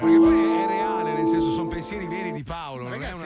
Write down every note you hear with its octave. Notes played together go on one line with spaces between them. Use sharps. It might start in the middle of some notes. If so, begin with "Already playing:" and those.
Already playing: E3 A3 A4 C5 F5
D4 D5
A4
F4 B4
A3 A4
E3
D4
F4
A3